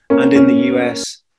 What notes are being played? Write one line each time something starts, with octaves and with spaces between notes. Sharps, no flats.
A#3 C#4
C#4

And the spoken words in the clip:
and in the US